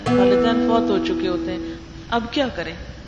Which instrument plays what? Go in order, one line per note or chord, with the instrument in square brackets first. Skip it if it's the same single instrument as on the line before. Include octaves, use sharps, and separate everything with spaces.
[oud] E3 B3